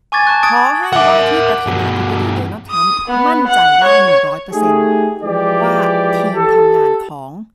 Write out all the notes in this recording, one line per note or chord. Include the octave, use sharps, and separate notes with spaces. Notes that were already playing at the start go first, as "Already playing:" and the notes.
G#5 C#6 D6 G#6 A6
A5 C#6 F#6
D#6 G#6 A6 D7
A#4 E5 F#5 D6
G2 B2
D#6
B3
F#5
C#5
A3 D#4 G4 G#4
E3 F3 G#3 G4 D5
G4 A4